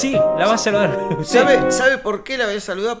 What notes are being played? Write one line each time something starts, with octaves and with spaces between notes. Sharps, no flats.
G2 F#3 C4 D#4 D#5
G3 D4 F#4 A#4 D#5
D5
F#3 C4 D#4 F#4
C5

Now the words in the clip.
sí, la va a saludar. ¿Sabe, ¿Sabe por qué la voy a saludar?